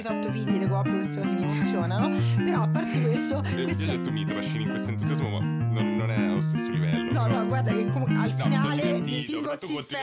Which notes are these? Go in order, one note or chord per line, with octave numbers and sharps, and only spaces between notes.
G#3 D4
C3
G3 A#3 D#4
C3
G3 A#3 D#4
D3
G3 C4 F4
D3
G3 C4 F4
A#2
G3 D4 F4
A#2
G3 D4 F4
D#3
A#3 D#4
D#3
A#3 D#4
G2
F3 C4
G2
F3 C4
D#3
G3 C4 D#4
D#3
G3 C4 D#4
G#2
D#3 A#3
G#2
D#3 A#3
A#2
G#3 D4 F4
A#2
G#3 D4 F4
D#3
A#3 F4
D#3
A#3 F4
A#2
G3 A#3 F4
A#2
G3 A#3 F4
C3
D#3 G#3 D#4
C3
D#3 G#3 D#4
D3
F3 A#3 F4
D3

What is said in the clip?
tutti fatto figli, le coppie, queste cose mi emozionano. però a parte questo, Eh, Mi questo- piace che tu mi trascini in questo entusiasmo, ma non, non è allo stesso livello. No, però- no, guarda che com- al No, mi sono finale di Singles tu continui